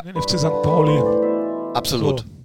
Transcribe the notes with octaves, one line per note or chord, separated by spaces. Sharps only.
G2 B4
D3 F3
A2 B4
C5
E3
D5
B2 E5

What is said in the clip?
gegen den FC St. Pauli. Absolut. So.